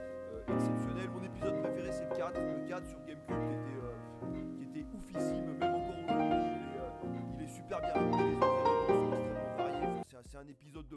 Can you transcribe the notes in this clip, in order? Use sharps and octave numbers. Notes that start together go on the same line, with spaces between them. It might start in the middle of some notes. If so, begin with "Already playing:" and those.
Already playing: C4 C5 D#5
A#2 G3 C4 D#4
C3 D#3 G3 D#5
C5
D#5
C5
D#3 C4 F4 D#5
A#2 A#3 D#4
C3 F3 D#4
D#3 C4 F4 D#5
F4 F5
D#3 A#3 D#4 F5
G5
F4 F5
A#2 F3 C4 F4
D#5
F5
A#2 F3 A#3 D#4 G4 G5
A#5
G4 G5
C5 C6
A#4 A#5
A#2 G3 D#4 G4 G5
C5
D#5
F4 F5
F5
F3 A#3 F4 G4 G5